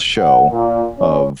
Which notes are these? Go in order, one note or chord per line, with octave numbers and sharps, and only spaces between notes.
F#5
A#2
C#4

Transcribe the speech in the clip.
show of